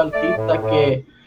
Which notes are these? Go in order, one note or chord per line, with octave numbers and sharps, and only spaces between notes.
A3 D5
A2
A2